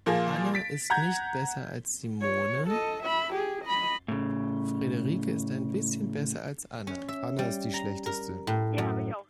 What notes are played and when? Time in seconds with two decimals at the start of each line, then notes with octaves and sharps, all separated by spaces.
0.06 A#2 F3 A#3 G#4
0.54 A6 B6 D7
0.90 F#5 A#5 G6 G#6
2.21 C#5
2.67 A4 D#5
3.03 E5 B5
3.33 G4 G#4
3.65 D#5 B5
4.08 A2 C#3
6.87 C#4
7.08 E5
7.39 G3
7.74 A#5
8.06 A#4
8.47 A2
8.78 F#2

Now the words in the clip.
Anna ist nicht besser als Simone. Friederike ist ein bisschen besser als Anna. Anna ist die schlechteste. Ja, habe ich auch